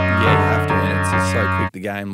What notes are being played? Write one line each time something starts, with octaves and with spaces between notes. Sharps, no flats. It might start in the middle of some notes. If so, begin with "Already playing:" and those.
Already playing: F#2 D#5
D3
F#2
F#2